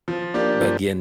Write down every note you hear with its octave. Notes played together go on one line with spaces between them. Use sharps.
F3
A#3 D4 G4 D5
F3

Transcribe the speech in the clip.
bagian